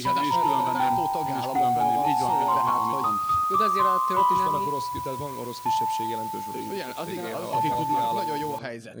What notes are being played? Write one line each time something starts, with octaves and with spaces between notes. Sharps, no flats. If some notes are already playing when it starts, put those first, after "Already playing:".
B5
A#5
A5
G5
F#5
G#5
A5
A#5
C6
C#6
D#6
D#6
D6
C6
B5
A5
A5
A5